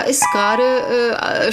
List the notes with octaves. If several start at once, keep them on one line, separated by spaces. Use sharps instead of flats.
G#5 B5 D6